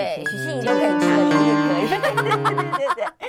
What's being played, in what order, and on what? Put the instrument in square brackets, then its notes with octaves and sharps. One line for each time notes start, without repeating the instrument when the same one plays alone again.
[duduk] C3 [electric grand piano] G#6
[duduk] D4 [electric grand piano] B4 C#5 A5
[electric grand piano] F3
D#3 C6
[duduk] C#3